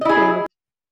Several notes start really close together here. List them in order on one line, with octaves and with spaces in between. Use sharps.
D#5 E4 G#4